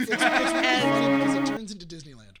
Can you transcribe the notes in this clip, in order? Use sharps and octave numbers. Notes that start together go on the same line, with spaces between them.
D#4 E4
C#3 C#4 D#4